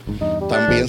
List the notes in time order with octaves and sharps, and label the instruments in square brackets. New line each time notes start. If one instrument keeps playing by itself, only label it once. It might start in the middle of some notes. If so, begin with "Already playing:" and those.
[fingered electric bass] F#1 G#2
[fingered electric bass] E2 G2 [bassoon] D#4
[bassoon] G3
[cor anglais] D4
[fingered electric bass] A#1 E3 [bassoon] G#2